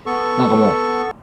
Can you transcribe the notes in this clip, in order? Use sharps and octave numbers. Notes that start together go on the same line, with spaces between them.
B3 A4 C#6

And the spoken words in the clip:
なんかもう